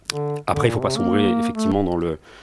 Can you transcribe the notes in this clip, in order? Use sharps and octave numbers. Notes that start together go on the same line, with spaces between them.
D3
D3
A#2
C3
A#3
A3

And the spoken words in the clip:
Après, il ne faut pas sombrer effectivement dans le.